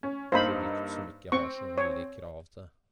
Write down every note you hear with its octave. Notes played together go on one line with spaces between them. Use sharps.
C#4
G2 A#3 D#4 C5 F5 B5
C4 C#6
C#5